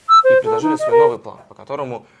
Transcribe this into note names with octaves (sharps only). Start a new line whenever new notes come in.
E6
C5
A4
D#4
D#5
A#4